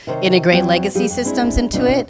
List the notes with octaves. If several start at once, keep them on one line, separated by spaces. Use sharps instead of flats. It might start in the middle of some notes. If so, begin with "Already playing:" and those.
C3 D#3 A#4 C5 C#5
E2 F#3 C4 F#4 C5 G5
F3 G3 G4 G#4
F2
G#3 C4 D4 E4
B2 A3 C4 D4 F4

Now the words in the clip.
integrate legacy systems into it.